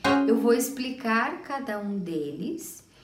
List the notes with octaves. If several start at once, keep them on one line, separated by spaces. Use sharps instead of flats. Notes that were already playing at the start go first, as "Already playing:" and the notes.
C#4 F#4 G#4 C5 C#5